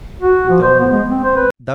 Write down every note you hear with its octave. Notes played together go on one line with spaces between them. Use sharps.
F#4
F3
C5
B3
G#3
C4
C5
B4